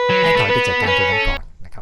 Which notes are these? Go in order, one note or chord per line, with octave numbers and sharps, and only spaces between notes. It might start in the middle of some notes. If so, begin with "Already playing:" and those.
Already playing: B4
F#3
G#3
A3
B3 B4
A4
C#4 B4
B4
A4